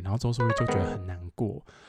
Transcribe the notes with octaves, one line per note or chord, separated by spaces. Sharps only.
B4
C#5
D#5
G#2 D#3 B3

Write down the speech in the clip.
然后周书毅就觉得很难过，